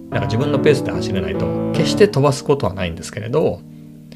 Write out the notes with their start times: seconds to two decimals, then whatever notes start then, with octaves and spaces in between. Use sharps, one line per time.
0.12 B1 C#3
0.32 A2
0.40 D3
0.53 A2 F#3
0.67 E3
0.73 D4
0.93 A2 F#3
1.14 G3
1.34 A2 E3
1.55 A2
1.74 A2 D3